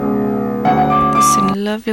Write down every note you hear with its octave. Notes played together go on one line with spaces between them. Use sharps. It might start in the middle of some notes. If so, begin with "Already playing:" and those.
Already playing: C#2 B2 G#3 C#4
D2 D3 F#3 C#4 F#5
F#5
D6
D6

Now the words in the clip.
There's a lovely